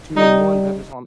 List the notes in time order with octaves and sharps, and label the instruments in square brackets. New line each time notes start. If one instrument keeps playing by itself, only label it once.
[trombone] G3 [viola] D#4